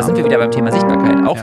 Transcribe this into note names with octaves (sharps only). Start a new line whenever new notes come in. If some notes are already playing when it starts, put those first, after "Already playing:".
Already playing: A#2
A#3
A#3
A#2
A#2
G3
C#4
C#4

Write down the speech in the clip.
da sind wir wieder beim Thema Sichtbarkeit, auch Ja.